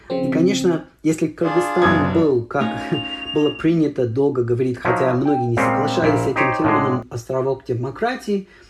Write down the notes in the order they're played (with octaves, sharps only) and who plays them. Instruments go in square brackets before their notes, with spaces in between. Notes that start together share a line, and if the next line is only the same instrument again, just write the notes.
[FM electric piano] C#3 F3 C4
[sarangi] D4 [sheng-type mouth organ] F4 G#4
[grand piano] F#1 B1 G#6 [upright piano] B3 D#6
[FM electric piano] A3 [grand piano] C#4 D#4 F4 [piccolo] F7
[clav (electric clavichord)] F3 F#3 D#4 E4
G5
A#2 G3 G#3 C4 C#4
A#1 A#2 E4
D#4 G4 C5 C#5
A2 D3 G#3